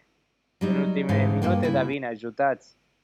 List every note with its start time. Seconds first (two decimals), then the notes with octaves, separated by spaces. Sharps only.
0.61 F#3 G3 D#4
1.09 G#2 D3 E3 D#4 F5
1.42 G2 A#3 G5
1.63 C#3 E4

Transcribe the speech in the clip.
în ultimele minute, dar bine, ajutați.